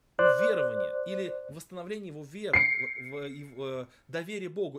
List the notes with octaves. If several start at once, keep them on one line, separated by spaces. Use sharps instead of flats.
C5 D5 F#6
C7 C#7